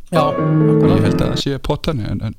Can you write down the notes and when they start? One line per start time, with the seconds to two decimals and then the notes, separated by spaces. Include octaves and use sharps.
0.16 F2 C#5 C#6
0.38 D#3
0.60 A3
0.83 F2
1.05 F2